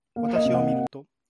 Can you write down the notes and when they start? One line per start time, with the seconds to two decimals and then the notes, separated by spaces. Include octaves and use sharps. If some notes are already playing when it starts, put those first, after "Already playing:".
0.16 A#3 F5
0.36 D#5
0.45 C3
0.54 F#5